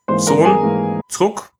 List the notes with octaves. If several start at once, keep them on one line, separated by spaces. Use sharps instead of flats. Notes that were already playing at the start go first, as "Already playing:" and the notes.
G#2 E3 A#3 C5 C6
A#4 A#5
G#4 G#5
G#2 E3 A#3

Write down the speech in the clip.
Sohn zurück.